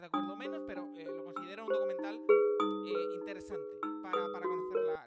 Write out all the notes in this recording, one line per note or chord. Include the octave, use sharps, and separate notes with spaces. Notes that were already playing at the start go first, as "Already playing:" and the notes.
D4 D#6
G4 C5
D4
G4 C5
D4 E6
G4 C5
D#4
G#4 B4
D#4 D#6
G#4 B4
D#4
G#4 B4
D#4 E6
G#4 B4 D#6
F#4
A#4 C#5